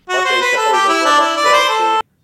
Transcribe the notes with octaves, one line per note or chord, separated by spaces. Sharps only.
F#4
C5
B4
A4
G4
E4
D4
E4
D5
B4
C5
A4